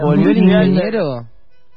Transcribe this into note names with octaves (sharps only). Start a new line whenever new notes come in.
E3
G3
D4
F#3